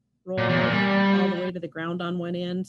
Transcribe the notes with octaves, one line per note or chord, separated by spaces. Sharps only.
A#2
E2
A#2
G3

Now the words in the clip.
roll all the way to the ground on one end.